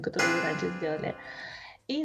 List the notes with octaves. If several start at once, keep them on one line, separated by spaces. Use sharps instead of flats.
C4 D4 F4 G#4 B4 C5